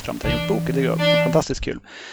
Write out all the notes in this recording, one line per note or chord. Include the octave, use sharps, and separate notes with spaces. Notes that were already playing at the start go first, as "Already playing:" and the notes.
E3 D4
D4